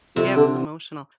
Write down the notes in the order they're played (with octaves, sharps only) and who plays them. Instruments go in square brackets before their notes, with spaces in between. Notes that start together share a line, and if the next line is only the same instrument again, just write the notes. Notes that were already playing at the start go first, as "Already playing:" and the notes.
[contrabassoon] F2 [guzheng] C3 C4
[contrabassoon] D3